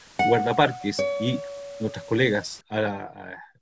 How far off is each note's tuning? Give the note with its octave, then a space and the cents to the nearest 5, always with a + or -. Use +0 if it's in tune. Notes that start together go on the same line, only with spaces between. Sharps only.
F#5 -15
C#5 +35